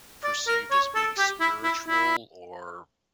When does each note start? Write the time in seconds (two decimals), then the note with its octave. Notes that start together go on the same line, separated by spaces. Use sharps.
0.24 D5
0.47 A#4
0.71 C#5
0.95 A4
1.18 G4
1.40 E4
1.63 E4
1.88 E4